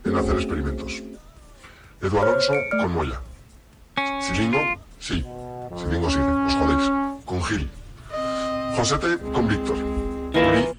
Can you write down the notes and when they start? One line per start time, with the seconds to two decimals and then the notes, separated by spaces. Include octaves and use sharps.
0.06 A3 C4 C#4 F#4 G#4
2.22 C5 C#5 F6
2.53 C#7 D7
2.71 A3 D5 F6
3.98 C#4
4.53 F4
5.22 B2
5.70 F2
6.05 C#4
8.12 C4 D#5
9.21 C#2 G#3 C4
10.34 D#3 E3 A#3 E4 F4 A#4